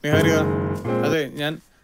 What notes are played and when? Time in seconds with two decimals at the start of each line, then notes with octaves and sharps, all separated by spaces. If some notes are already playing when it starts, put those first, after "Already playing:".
0.12 F#1 F#2 D#3 G#3
0.84 A#2 G#3 C4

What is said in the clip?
അതെ ഞാൻ